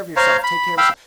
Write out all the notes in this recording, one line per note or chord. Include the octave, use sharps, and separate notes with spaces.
C5 C#5 F5 A#5
B5
F5 G5 B5 E6